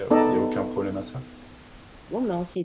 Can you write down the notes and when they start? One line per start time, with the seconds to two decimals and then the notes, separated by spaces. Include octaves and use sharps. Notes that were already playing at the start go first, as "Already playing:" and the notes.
0.11 B3 D#4 A4 D5 D#5 A5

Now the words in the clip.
a, y a aucun problème à ça. Bon, ben, c'est